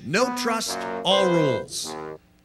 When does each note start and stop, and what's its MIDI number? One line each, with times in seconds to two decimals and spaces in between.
0.18 0.55 59
0.68 1.00 42
0.68 1.00 46
0.68 1.00 54
0.68 1.00 58
1.11 1.59 36
1.11 1.59 71
1.11 1.59 72
1.83 2.13 39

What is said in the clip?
No trust, all rules.